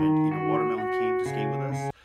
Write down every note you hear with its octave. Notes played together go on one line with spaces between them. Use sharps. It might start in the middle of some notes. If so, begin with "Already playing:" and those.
Already playing: D#3
F#4
F#4
C#3
C#3